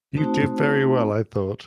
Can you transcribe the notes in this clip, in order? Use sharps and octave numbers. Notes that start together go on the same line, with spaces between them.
A3 C4 D#4 F#4 C5 A5